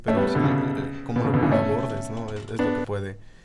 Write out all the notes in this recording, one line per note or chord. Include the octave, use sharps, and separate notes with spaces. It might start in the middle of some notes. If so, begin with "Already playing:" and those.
A3 C#4
G3 B3
B2 D3
C#3
B2
C#3
B2 D3
C#3 E3
A3 C#4
B3 D4